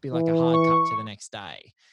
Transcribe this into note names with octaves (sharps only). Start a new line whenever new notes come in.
E3
C#6